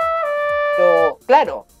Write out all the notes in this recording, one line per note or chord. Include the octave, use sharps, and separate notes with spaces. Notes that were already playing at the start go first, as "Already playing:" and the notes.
Already playing: E5
D5